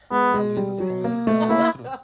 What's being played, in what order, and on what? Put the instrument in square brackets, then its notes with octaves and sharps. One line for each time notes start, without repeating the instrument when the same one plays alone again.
[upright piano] G#3 [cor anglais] B3
[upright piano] G#3
G3
F#3
A#3
A3
[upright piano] A#3 [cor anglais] E4